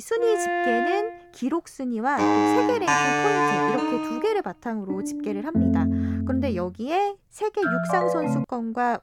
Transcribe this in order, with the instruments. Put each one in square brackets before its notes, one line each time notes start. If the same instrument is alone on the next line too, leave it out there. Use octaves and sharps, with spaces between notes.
[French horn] F4
[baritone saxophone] G#2
D3
D#4
[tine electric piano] D4
F2 A3
[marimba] F3 E5 E6 F6 G6
D5 F5 G#5 C6 D6
B4
C#3 A3 C4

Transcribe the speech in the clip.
순위 집계는 기록 순위와 또 세계 랭킹 포인트 이렇게 두 개를 바탕으로 집계를 합니다. 그런데 여기에 세계 육상 선수권과